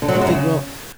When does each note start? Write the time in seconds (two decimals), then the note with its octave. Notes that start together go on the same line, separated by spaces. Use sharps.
0.02 D3
0.08 F#3
0.15 G#3
0.21 F#2
0.28 C#3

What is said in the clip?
I'm thinking, well,